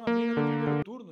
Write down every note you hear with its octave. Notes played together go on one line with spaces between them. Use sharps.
A#3
D3
D3